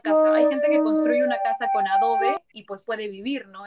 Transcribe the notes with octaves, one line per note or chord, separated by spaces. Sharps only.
D#4
D5
D#4
D5
G5
G5
G5
G4